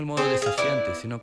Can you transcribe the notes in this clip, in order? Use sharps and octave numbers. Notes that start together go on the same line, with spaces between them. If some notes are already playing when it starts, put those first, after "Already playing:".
C4 G#4 A4 C5
G#4 F5
B3 E4 D5